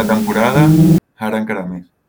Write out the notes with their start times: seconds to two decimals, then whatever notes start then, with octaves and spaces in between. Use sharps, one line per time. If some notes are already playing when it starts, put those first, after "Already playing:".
Already playing: G#3
0.55 D#3
0.68 E3
0.80 F#3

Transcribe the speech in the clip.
la temporada, ara encara més.